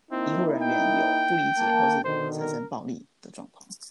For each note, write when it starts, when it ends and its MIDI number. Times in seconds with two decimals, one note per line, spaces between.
0.11 1.40 58
0.11 0.45 60
0.11 1.40 63
0.11 1.40 64
0.61 2.04 79
1.57 1.96 58
1.57 1.96 81
2.04 2.56 47
2.04 2.56 50
2.04 2.56 51
2.04 2.28 72
2.40 2.66 70